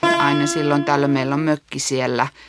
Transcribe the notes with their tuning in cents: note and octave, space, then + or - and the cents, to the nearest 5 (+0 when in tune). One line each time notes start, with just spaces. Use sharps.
F4 -45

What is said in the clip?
Aina silloin tällöin meillä on mökki siellä,